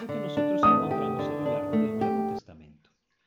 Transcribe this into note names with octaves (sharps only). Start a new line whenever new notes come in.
D3
D4
A3 D#6
G4
D3
D4
A3
G4